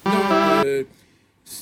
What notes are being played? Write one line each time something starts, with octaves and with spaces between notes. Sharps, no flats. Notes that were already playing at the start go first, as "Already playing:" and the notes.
G3
E4